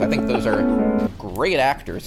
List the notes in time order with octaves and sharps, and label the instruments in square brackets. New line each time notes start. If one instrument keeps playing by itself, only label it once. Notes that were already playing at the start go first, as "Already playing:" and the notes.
Already playing: [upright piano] A3 C#4
C#4
B3
A3
G#3 B3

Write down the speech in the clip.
I think those are great actors.